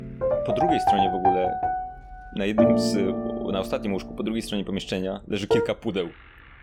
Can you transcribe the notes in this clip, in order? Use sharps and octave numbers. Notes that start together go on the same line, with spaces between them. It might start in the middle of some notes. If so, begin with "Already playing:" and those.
Already playing: C3 F#3 A3
C5
D5
D#5
G5
F#5
G5
G5
F#5
G5
F#5
F#5
A#1 A#2 A3 D5
A#4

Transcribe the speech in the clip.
Po drugiej stronie w ogóle, na jednym z, na ostatnim łóżku, po drugiej stronie pomieszczenia leży kilka pudeł,